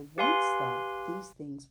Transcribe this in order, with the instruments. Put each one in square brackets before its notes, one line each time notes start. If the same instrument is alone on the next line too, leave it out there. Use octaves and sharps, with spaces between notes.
[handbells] G4 B4 F5 G#5 C6